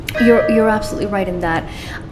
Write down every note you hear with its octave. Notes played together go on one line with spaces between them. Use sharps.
D#5 D6 G6 G#6 B6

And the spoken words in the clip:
You're you're absolutely right in that.